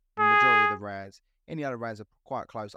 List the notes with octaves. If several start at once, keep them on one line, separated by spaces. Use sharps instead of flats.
G#4